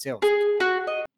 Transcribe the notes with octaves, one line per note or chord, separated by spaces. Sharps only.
G#4
F#4
D#5